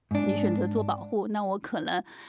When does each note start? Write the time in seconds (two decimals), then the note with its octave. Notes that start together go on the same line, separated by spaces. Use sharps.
0.11 G#2 D4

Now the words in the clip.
你选择做保护，那我可能，